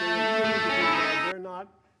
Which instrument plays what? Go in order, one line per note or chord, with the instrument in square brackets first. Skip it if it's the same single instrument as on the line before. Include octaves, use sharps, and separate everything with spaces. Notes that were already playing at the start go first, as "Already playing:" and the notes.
Already playing: [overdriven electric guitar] A3
A3
C#4
E4
D#4